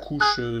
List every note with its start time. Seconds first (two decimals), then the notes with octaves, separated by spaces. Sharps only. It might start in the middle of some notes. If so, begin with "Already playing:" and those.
0.21 G#4 F#6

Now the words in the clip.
couches euh,